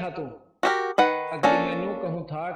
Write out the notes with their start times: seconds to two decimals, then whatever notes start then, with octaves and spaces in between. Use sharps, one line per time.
0.63 F#4 G4 A#4
0.98 D#3 B4 F#5
1.43 A#3 C#4 D4 A4